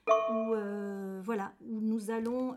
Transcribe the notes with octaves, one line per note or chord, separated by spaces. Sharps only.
A4 E5 C#6